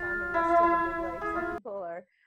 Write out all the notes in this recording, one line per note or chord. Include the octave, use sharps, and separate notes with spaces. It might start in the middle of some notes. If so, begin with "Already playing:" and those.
Already playing: F4
E4
E4
E4
G#4
F4